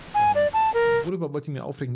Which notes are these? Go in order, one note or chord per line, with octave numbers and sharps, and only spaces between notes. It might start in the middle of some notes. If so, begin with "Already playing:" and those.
G#5
D5
A5
A#4